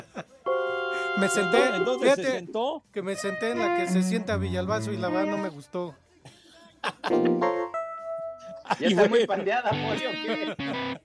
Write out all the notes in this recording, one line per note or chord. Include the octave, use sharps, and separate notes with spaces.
F#4 G4 C5 F5 C6 C#6
D#5
F4
F#3
F#2
A2
D#4
F3 A#3 B3 D#4 F4 G4
F4 A4 C5 C#5 A#5 C6
E5
D3 B3
D#4
C#3
C3 B4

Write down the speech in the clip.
me senté. ¿En dónde se sentó? Que me senté en la que se sienta Villalbazo y la verdad no me gustó. ¿Ya está muy pandeada, Poli, o qué?